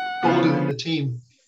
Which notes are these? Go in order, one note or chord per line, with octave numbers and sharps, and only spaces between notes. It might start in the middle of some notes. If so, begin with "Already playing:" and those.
Already playing: F#5
C#3 F3 B3